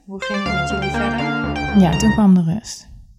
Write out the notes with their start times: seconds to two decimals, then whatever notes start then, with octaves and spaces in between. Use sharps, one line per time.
0.22 C5
0.34 D5
0.46 D2 F5
0.70 D2
0.82 G5
0.94 A#3
1.18 D3 F5
1.43 D2
1.56 G5
1.68 D2
1.92 C2 A#5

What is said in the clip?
Hoe ging het met jullie verder? Ja, toen kwam de rust.